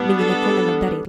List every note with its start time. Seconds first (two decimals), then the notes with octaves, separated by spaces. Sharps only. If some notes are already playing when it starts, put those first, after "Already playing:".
Already playing: G3 B3 D4
0.20 A4